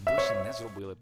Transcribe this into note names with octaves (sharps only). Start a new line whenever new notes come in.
E5
C#5